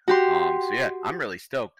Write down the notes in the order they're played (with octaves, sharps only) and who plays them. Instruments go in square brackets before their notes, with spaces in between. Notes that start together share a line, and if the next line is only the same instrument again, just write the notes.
[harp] F#4 G4 C6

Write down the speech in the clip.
Um, so yeah, I'm really stoked.